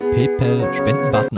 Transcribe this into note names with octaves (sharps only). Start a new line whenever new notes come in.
B3 G#4
B3
C#3
F#3 C#5
C#3
B3
C5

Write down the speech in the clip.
PayPal-Spendenbutton